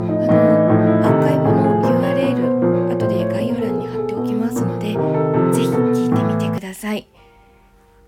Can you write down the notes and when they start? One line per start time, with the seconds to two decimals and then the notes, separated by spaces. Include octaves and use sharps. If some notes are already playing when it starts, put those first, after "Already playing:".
Already playing: A2 F3 E4
0.09 D#4
0.29 A2 E3 D#4
0.48 D4
0.67 A2 F3 D#4
0.87 E4
1.06 C3 D#3 A4
1.26 A4
1.45 A2 F3 G#4
1.64 G#4
1.83 A#2 F3 C5
2.03 C#5
2.23 B2 B4
2.42 C5
2.62 A#2 F3 C5
2.73 C#5
2.81 C5
3.00 A2 F3 C5
3.20 C#5
3.39 B2 C5
3.49 A#4
3.59 A4
3.68 G#4
3.78 B2 A4
3.93 A4
3.98 G#4
4.17 B2 A4
4.56 A#2 F3
4.94 C3 D#3 A#4
5.14 A4
5.34 C3 F3 A4
5.53 A#4
5.72 B2 A4
6.12 A2 E3